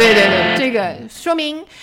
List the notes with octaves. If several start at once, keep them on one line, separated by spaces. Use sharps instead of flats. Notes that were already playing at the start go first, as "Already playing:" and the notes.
F3 A3